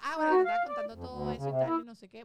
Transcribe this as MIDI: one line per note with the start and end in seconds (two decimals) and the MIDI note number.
0.17 0.31 63
0.32 0.41 66
0.45 0.62 77
0.68 0.85 74
0.92 1.04 41
1.07 1.32 38
1.37 1.48 49
1.49 1.63 48
1.66 1.76 64